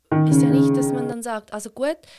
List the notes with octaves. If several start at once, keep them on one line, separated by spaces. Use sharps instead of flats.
D#3
C#3
C#3